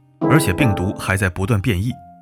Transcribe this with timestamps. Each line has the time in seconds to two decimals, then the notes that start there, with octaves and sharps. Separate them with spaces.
0.21 D3 E3 G#3 C4 E4
0.58 A3 C4 D4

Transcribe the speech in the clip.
而且病毒还在不断变异，